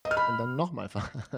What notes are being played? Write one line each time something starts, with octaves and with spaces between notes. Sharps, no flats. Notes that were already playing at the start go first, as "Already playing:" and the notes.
D#5
F6
B5